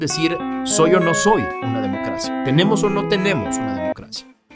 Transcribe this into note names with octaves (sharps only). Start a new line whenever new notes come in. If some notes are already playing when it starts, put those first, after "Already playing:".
F#4
C4
G#3
C#5
F#4
C4
E4
C4
E3
G#4
E4
C4
D#4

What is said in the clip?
decir soy o no soy una democracia, tenemos o no tenemos una democracia.